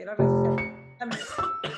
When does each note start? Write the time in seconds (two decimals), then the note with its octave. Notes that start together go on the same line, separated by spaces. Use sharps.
0.19 F1
0.58 C#7
1.38 E6